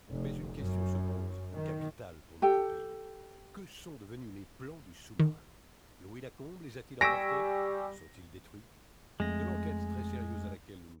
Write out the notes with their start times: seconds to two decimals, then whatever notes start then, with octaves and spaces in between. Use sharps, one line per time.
0.11 F1
0.58 F#2
1.54 D#3
2.42 G4 A4 G5
5.19 D#3
7.01 G3 G4 G#5 C#6 E6 A#6 B6 D7
9.20 F2 G#3 A3 A#6